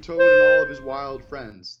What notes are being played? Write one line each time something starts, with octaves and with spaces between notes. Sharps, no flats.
C5